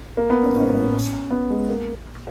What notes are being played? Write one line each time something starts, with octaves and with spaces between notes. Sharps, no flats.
A#3
B3
C#4
C#4
B3
G#3
A#3